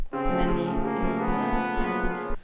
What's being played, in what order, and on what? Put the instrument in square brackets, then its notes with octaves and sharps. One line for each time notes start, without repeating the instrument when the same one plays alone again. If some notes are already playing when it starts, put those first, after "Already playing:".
[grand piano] C#3 [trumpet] C4
[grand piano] F3 A3
C#3
F3 A3
[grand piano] C#3 [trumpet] A#3
[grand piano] F3 A3
[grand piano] C#3 [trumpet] B3
[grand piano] F3 A3
F3
A#3 C#4 F4 G#4
F3
A#3 C#4 F4 G#4